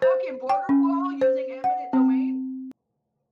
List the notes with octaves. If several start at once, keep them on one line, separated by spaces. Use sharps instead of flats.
C5
G5
C#4
C5
F#5
C4